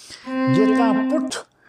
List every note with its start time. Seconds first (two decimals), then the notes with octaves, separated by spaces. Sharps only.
0.28 C4